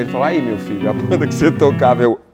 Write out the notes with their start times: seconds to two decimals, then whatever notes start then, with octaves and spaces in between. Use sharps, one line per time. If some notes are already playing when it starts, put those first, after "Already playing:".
Already playing: C#3 B3
0.08 F#3
0.23 D#4
0.36 F#3
0.51 B3
0.66 F#3
0.81 C3 G3
0.96 G#2 B2
1.10 C3 E3
1.26 A#3
1.41 G3
1.55 G#2
1.70 E3
1.85 A#3